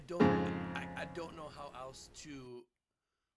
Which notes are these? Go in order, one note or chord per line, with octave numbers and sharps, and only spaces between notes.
F2 G#2 C#3 G#3